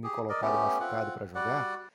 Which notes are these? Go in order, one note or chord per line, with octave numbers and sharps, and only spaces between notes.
G4 G#4
A#4 D5 D#5
A3 B3 C#4 G4
C4 F4 F#5
G3 F#4 D5 F#5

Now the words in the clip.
me colocado machucado para jogar,